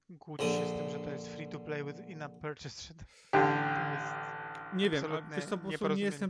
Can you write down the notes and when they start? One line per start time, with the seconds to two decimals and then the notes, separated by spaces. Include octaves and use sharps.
0.39 A#1 D3 D#6
3.33 A1 D3 G4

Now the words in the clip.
kłóci się z tym, że to jest free to play with in-app purchase, to jest nie wiem, a wiesz co, po prostu nie jestem